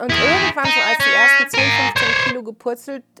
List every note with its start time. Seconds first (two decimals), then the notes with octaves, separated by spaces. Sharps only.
0.09 E4 G#4
0.65 D#4
1.00 C#4
1.54 A#4 G#5
1.96 C5 C#5